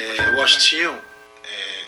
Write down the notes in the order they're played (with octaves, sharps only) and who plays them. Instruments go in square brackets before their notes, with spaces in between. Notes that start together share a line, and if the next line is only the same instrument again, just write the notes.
[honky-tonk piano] G6